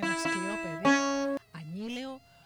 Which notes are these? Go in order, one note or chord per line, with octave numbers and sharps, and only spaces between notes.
E4
E4
C#4